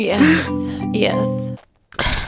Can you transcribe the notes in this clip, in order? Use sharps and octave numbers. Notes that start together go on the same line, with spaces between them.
F2 C3 F3 C4
B2 G3 B3 D4 B4 B5
B2 G3 B3 D4
B2 G3 B3 D4 C5 C6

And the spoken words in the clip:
Yes. Yes.